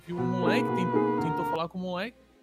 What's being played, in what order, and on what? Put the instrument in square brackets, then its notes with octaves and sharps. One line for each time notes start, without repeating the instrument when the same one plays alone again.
[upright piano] B2 [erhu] B4
[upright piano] A#3 D#4 G#4
B2
A#3 D#4 G#4
[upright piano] D2 [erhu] A#4